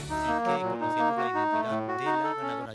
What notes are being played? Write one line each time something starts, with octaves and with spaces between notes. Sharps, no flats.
D#4
A#3
F#3
A#2
D#4
A#3
F#4
D#4
A3
A2
F#4
D#4
A4
C#4